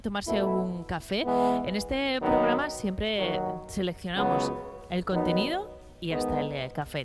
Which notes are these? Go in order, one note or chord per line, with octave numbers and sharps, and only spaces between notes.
B2 A3 E4
E3 G#3 B3
D#3 F#3 B3 D#4
D#2 D#3 F#3
C#2 C#3 F#3 B3 F#4
D#3 F#3 B3 D#4
G#2 D#3 G#3 B3 D#4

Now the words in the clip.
tomarse un café. En este programa siempre seleccionamos el contenido y hasta el eh, café.